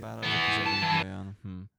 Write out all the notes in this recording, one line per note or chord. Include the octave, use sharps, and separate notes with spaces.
E3 B3
A5
E3